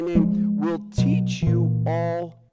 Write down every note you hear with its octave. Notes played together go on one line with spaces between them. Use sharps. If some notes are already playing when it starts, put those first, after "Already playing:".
F3 G#3
B2 F#3
A#2 E3